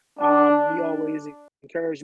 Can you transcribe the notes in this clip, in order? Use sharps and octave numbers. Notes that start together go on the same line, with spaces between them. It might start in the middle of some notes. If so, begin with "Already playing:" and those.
D4